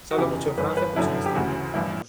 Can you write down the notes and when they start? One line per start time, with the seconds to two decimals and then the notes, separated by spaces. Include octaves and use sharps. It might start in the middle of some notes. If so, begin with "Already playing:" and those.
0.11 F#4
0.18 F#1 E2 C#3 E3 G4
0.57 G1 G2 E3 B4
0.77 B4
0.96 G1 F#2 D3 E4
1.26 G4
1.35 D2 C#3 E3 F#4
1.74 A1 G2 E3 E4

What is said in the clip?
Se habla mucho de Francia, pero los ingleses están muy locos. Muy Los